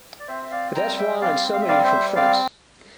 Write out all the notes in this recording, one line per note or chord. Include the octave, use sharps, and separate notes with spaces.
D5
C4 C5 E5
E5
D5 F5
G3 G5 A#5
E5 G5
C4 D5 F5
F5
E5
G3 D5 F5
C5 E5
C4 D5 F5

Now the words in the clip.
But that's wrong on so many different fronts.